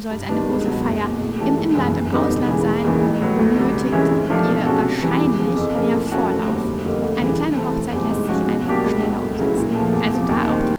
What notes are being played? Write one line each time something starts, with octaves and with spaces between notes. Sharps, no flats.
G2
D#3 G3 B3 D4
C#2
B2 F#3
F#1
E2 B2
A2
E3 A3 D4 G4
G#1
F#2 C#3 E3
F#2
D3 G3 B3 D#4
E1
E2 C#3 E3 G#3
E1
D#2 C#3 E3 G#3
A1
A2 F#3 B3
D2
D3 G3
C3
E3 G#3 C#4 E4
G#2
F3 A3 D4 G4
B2
G#3 C#4 F#4 A4
C3
E3 G3
E2
C#3 F3
F2
C#3 F3 A#3
A2
F3 A3 C#4 F#4
F1
D#2 D3 G3 C4
F1
F2 D3 G3 A#3
D2
C#3 E3 G3
C3
E3 A3 C4
F1
E2 B2 G3 C4
G#2
F3 G#3 C#4 F#4
B2
F#3 A#3 D4 G4
C#2
B2 F#3
D2
C#3 F#3 B3 E4
A#2
A3
F3
E2
C3 F3
D#2
D#3 G3 C4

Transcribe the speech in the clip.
soll es eine große Feier im Inland, im Ausland sein, benötigt ihr wahrscheinlich mehr Vorlauf. Eine kleine Hochzeit lässt sich einfach schneller umsetzen. Also da auch die